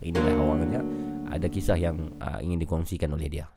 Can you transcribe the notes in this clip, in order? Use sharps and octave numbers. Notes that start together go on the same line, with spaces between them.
D2 F#3 A#3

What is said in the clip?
Inilah orangnya. Ada kisah yang uh, ingin dikongsikan oleh dia.